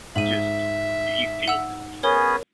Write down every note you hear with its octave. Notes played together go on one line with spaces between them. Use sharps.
G#2 E5 D#7 F#7
F#5 E6
B3 C#4 G#4 A#4 C#5